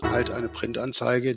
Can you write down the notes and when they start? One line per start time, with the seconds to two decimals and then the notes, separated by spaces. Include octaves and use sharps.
0.02 D#2 G#2 E4 F#4 F#6 A#6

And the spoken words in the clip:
halt eine Printanzeige,